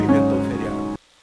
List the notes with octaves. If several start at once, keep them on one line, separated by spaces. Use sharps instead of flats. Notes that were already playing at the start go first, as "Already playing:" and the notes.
Already playing: G#2 D#3 F#3 D#4
C#4